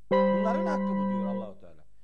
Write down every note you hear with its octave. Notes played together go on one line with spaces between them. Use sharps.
G3 C5 B5